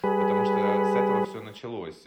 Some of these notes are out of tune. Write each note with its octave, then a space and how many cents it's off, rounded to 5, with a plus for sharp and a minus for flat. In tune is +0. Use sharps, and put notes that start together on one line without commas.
G3 +0 G#4 +20 B4 +0